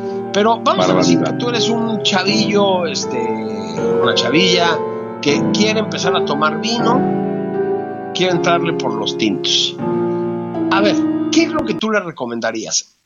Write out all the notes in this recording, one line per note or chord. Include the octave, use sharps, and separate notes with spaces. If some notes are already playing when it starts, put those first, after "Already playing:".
Already playing: A#2 G3 G4
C3 D#3 F#3
G#4
A2 E3 G3
A4
A#2 F#3 A#4
C5
A#4
A4
A2 E3 G3
G4
C#3 E3 G3 F#4
G4
C#3 F3 F4
A#2 F3
E4
D#4